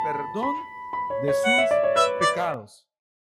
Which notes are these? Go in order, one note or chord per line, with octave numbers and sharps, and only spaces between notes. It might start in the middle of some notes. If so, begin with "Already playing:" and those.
Already playing: A5 B5
B5
B5
C#5
C#5
F#5
E5
D5
C#5
B4 E5
D5